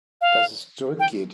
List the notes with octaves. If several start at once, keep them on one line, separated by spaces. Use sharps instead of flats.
F5
G5